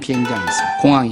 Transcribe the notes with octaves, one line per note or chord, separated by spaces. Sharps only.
A4
B4
B4
A5
G5